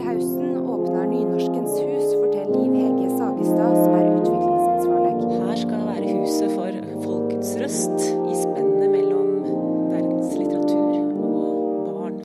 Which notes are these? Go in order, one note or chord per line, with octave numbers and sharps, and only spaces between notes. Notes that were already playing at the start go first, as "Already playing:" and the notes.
Already playing: D2 C3 F3 C4 F4
F3 G#3 C4 F4 G#4
D3 G#3 D4 G#4
A#2 G#3 C4
F3 G#3 D#4
F2 D#3 A#3 F4
G2 D3 F3 A#3
G3 A#3 D#4
G#2 D#3 G3 A#3
F3 A#3 D#4 G4
D3 G#3 D4 G4
A#2 F3 C4 D#4
D2 D3 G3 D4 F4
G3 A#3 D#4